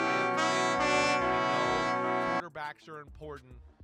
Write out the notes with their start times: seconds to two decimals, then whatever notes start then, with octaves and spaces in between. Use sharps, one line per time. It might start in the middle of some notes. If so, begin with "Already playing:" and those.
Already playing: B2 F#3 C#4 E4 G4
0.37 E4
0.78 D4
1.20 E4
2.03 E4